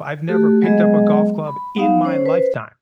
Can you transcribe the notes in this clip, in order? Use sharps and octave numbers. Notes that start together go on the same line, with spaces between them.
A3 F#4 G4 A4
F#3 G#3 B3 G#4 D#5
B5
F#3 B3 D#4 F5
C#4 C5 C#5
B4 C5